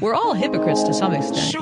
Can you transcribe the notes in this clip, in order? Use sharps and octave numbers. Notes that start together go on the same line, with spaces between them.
D#3
G#3 C4
D#3
G#3 C4
C#3
E3 A3
C#3
E3 A3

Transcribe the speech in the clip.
we're all hypocrites to some extent. Sure.